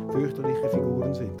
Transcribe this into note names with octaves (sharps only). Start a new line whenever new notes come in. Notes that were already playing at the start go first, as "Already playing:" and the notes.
Already playing: A2 E3 A3
A4
G4
A4
C#5
F#2 C#3 F#3 B3 B4
D5